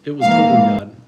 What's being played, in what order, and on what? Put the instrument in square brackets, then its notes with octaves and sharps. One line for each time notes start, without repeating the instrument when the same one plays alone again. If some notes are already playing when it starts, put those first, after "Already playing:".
[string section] G#2 E3 A#3 F5